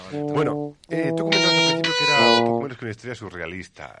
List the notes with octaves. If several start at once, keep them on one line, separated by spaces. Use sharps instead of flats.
D3
E3
A#4
B4
A#2